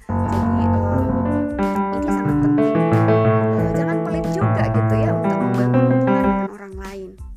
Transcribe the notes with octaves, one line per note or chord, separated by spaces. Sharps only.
F#1
F#1
F#1
F#1
F#1
C3
F#1
D4
D4
G3
G3
D4
G3
D3
D3
A3
E3
A2
A3
A2
A3
E3
E3
A3
E3
E3
A2
A2
A2
A3
E3
G3
B2
B2
C4
C4
G3
G3